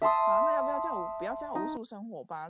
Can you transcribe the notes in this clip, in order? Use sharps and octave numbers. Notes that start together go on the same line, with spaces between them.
E5 A5 C6 D#6
D#4